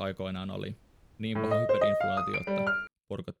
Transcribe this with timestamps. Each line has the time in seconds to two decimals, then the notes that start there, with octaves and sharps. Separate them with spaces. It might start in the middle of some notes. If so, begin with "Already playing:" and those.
1.35 A2
1.51 D#5
1.69 C5
1.81 D#5
2.00 F5
2.17 D#6
2.34 D7
2.47 G3
2.67 F6